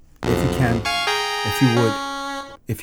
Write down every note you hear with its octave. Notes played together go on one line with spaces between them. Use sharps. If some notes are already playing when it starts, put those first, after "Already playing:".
B1 F2
F5 G#5 C#6
G#4 G5 A#5
C#4